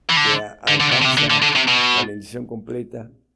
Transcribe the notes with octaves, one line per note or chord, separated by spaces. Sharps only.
E3
D3
D3
D3
C3
D3
C3
D3
D3
D3
C3
B2